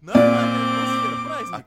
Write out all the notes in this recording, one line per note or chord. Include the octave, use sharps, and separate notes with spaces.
A#2 C4 D5 D6